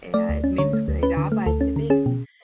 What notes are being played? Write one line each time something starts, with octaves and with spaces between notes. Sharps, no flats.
A3 D5
D2
C#4
D3 C#5
A3
D2
C#4 B4
D3
A3
D2 A4
C#4
D3
C#4 G#4
B2